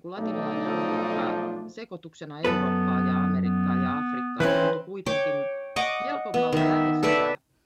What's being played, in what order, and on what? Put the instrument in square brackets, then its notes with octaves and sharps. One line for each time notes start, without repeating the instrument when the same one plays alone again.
[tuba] B1 [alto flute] A3 [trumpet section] D4 D#4
[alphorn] F3
[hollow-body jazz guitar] F#2 A4 B4 [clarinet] B3
[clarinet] B3
[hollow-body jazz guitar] E3 C#4 [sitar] C4 B4
[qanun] C#5 G5 D6
D#5 F#5 C#6 D6
B3
D#3 E5
A4 B4 D5 E5